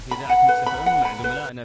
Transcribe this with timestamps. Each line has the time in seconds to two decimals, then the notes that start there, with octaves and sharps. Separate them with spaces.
0.11 B5
0.29 F#5
0.49 B4
0.66 B5
0.86 F#5
1.05 B5
1.24 B4